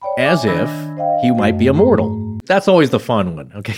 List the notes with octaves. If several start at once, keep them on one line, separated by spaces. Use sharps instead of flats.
C#5 D5 G5 B5
E5 G#5 D6
D#3 D4 B5 E6 G#6 A#6
C5 D#5 F5 G5
F#2 A3 F#4
G#2 A3 G#4 A#5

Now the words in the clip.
as if he might be immortal. That's always the fun one, okay?